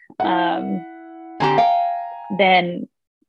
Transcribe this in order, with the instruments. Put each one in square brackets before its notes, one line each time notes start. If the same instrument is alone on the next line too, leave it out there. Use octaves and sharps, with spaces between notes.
[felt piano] E4 F#5
[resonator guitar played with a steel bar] D3 C4 G4 [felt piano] G#5 A#5
[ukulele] F5 [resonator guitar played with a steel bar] G5